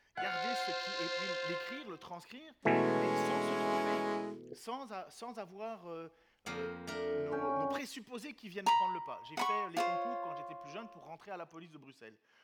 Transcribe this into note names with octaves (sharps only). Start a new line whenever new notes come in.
F4 C5 F#5 F6
B2 E3 G#3 A3 C#4 E4
F2 F3 A#3
A3 D4 A#4
C#4 G5
A#5 B5
F#5 B5 C#6
F4 C5 C#5